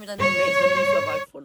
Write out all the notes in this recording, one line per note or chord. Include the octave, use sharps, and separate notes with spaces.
C#5